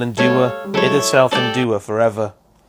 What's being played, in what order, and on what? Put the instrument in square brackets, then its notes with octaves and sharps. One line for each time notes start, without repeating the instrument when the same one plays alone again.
[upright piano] G3 A3 [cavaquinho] A4 C#5 F5
[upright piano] G3
[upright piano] F#3 G#3 [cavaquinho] E4 A4 C#5
[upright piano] G3 A3 [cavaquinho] A4 D5 G5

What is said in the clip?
endure, it itself endure forever.